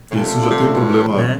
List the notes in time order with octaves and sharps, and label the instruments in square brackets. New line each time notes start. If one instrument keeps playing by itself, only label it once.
[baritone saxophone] A2
[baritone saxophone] A#2 [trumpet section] A3 D4 F4 A4
[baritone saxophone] C3
D3
C3
A2
G2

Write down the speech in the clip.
Isso já tem um problema é.